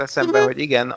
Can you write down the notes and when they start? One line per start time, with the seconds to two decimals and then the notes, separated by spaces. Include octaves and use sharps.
0.20 F4
0.26 E4
0.32 G#4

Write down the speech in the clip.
eszembe, hogy igen,